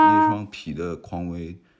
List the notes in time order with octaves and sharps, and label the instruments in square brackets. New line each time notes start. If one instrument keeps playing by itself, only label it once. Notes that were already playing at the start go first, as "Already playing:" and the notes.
Already playing: [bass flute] D#4